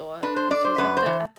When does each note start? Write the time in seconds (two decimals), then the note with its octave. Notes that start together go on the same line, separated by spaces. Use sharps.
0.23 D4 B4
0.36 C5
0.51 D4 D5
0.65 C5
0.78 F#2 B4
0.97 C5
1.06 E3